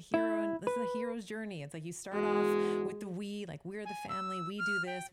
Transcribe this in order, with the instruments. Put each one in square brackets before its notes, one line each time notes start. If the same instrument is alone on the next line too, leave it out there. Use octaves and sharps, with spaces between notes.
[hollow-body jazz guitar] E4
B4
[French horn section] E2 G#2 F#4 [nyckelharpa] G#3
[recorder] G#5
E6
F6
G5